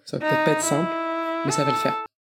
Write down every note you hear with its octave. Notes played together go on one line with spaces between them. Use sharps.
D#4
E4
A4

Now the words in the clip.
Ça va peut-être pas être simple, mais ça va le faire.